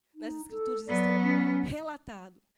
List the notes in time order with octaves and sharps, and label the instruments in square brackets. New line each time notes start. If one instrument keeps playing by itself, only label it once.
[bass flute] D#4
A4
[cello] F#3 B3 [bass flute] D5
[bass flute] C#4